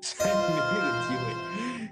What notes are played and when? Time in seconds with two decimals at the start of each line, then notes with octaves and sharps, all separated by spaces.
0.20 G#2 E3 F4 C5 D#5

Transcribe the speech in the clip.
没那个机会，